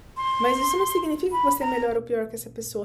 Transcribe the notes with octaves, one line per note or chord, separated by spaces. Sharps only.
C6
B5
A#5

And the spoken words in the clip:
Mas isso não significa que você é melhor ou pior que essa pessoa.